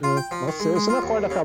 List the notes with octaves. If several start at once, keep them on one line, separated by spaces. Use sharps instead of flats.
F4
G5
F3
D#3
G#3
G#3
F4
D#2
C#3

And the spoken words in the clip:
Nossa, nossa, você não acorda com a